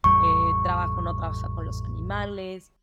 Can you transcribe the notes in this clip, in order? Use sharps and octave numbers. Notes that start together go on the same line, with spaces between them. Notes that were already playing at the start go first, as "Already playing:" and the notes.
A1 F2 G3 C#6